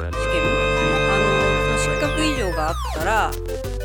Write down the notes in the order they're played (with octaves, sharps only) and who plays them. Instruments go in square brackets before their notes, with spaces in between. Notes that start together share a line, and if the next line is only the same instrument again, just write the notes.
[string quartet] D3 A3 D#6 [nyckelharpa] C5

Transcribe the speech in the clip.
試験？あのその色覚異常があったら